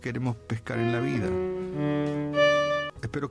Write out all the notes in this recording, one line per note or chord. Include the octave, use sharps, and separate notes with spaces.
F4
F#3
D3
D5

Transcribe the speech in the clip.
queremos pescar en la vida. Espero